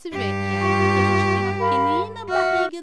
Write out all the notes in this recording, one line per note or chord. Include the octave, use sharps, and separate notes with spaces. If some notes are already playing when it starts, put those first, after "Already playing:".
G2 G4
F4 C#6
A#4 F5 B5
F#4 E5 F#5 F6